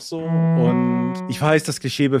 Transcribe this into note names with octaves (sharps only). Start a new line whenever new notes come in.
E3
F#3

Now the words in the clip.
so. Und ich weiß, das Klischee bei